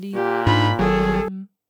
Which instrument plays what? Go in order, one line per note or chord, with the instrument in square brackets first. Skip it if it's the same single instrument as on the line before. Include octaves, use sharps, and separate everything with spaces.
[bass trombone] A#2 [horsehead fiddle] G4
[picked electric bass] G#2 [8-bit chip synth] D4 D#4 F4 [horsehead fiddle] B5
[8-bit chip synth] G#1 D#3 [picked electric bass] F#3 [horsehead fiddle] G#4 A4